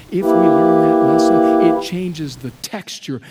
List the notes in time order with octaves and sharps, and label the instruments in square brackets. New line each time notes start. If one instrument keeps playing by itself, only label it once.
[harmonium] A#3 E4 G4 B4